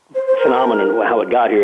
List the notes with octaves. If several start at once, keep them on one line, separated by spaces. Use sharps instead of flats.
C5
C5
A#4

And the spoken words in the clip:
phenomenon how it got here.